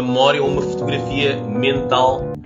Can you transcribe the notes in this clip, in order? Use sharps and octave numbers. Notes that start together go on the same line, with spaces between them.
B3
F#3
A#2
B3
B3
F4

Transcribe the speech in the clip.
memória ou uma fotografia mental